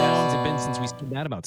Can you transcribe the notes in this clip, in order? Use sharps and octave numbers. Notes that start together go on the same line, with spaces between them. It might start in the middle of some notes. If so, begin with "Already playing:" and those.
Already playing: B2 D5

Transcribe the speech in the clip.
yes. long has it been since we said that about